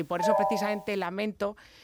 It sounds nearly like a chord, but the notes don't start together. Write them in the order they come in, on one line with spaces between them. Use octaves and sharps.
A5 D#5 D5 B5 G5